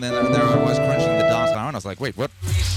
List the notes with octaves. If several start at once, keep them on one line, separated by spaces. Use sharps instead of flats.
B2 D5
C3
D3
C3
D3 E5
E3